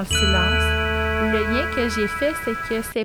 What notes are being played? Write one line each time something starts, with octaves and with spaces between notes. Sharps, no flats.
D#2 A3 E4 F#6 D#7 F#7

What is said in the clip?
le silence. Le lien que j'ai fait, c'est que c'est